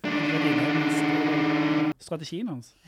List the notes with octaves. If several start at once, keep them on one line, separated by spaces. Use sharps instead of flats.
D#3 D4